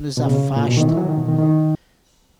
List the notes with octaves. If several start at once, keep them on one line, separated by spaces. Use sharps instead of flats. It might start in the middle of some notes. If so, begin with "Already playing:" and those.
B2
C#3
A#2
B2
D#3
E3
F#3
D#3
B2
D#3
D#3